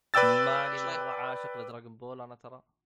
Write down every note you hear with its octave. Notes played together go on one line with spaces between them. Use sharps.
B4 D5 G5 E6 A6